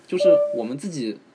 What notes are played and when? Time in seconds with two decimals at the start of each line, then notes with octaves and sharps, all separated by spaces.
0.20 D5